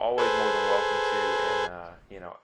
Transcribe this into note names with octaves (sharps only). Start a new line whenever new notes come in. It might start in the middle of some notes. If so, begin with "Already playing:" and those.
G#4 A4 B4 C5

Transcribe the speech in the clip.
always more than welcome to, and uh, you know,